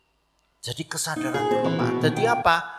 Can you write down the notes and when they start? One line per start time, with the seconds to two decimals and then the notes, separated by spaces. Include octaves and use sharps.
1.16 D#4
1.34 G#4
1.51 C4
1.64 E3
1.79 B2
2.03 D#3
2.17 G5